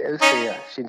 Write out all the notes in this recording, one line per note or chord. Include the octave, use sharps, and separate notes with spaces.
C#4 D#4